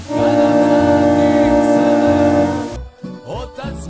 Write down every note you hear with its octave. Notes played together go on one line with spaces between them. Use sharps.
A#2 D4 D#4